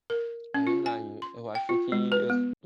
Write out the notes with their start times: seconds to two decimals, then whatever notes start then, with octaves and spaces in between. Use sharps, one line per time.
0.10 A#4
0.54 C#4
0.67 F4
0.86 G#5
1.22 C6
1.55 G5
1.69 F4
1.92 G#3
2.12 B4
2.30 B3